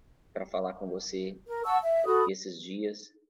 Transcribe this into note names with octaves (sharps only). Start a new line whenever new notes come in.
A#4
F#5 A5 C#6 E6
E5
F#4 A4 B5 D#6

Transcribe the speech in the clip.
para falar com você esses dias